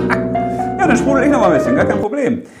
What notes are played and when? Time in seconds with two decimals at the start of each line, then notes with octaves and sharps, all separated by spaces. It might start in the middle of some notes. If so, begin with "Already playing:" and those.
Already playing: C2 B2 F#3
0.12 E5
0.35 F5
0.59 F#5
0.83 D2 C#3 F3 F#5
1.07 E5
1.30 D5
1.43 D#5
1.55 D#5
1.66 D5
1.78 G2 D#3 G3 C5